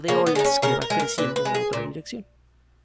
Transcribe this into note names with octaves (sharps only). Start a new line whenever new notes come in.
C#3 A#3
B3
G#3 D#4
C#4
C#3 A#4
A#4
G#3
A#4
A#2 B4
B4
G#3
G#4
A#2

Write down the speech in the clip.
de olas que va creciendo en la otra dirección.